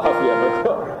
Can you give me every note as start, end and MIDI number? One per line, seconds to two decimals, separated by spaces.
0.03 0.61 65
0.03 0.61 70